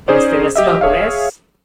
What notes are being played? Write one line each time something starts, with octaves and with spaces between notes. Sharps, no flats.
C#4 D#4 G#4 C5 D5
G4 D#5 E5
G#4 C#5 E5 F5